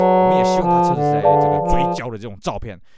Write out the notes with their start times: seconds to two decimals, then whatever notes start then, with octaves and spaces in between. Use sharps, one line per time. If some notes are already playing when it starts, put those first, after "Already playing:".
Already playing: F#3 G#4 B4 D5 F#5 A5
0.57 F3
0.89 D3
1.23 D3 G#4 B4 D5 F5 A5
1.57 F3